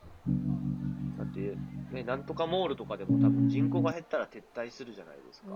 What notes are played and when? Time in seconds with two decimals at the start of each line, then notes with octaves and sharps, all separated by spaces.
0.24 C#2 C#3 F#3 B3 D4
3.09 B2 A3 C#4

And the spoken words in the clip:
だって、ね、なんとかモールとかでも多分人口が減ったら撤退するじゃないですか。